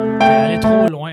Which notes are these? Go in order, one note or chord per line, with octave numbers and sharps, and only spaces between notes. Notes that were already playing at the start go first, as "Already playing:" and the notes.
Already playing: C3 A3
A3 G5
A3